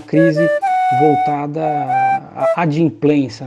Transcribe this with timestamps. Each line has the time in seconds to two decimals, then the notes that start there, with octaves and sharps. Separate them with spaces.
0.15 C#5
0.35 D5
0.62 G5
0.67 F#5
1.61 F#5
1.87 F#5
1.93 G5
2.41 E5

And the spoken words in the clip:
crise voltada à adimplência,